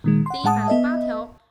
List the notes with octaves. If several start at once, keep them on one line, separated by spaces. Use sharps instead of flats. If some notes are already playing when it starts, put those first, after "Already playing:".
A#2 D#3 G#3
F#5 C6
A2 G#3 F#5 A5 D#6
B3 D#5 E5